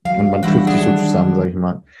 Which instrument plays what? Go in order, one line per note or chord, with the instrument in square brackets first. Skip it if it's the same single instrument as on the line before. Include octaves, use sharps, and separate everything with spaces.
[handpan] F#3 [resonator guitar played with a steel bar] F5
[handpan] E3 G3 D4 [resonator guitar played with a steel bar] C4 E4 F#4
[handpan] D#3 F#5 [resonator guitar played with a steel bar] D4 G#4